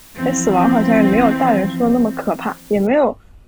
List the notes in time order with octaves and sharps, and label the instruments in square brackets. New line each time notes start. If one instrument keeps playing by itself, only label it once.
[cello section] E3 F3 C4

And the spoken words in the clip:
哎，死亡好像也没有大人说的那么可怕，也没有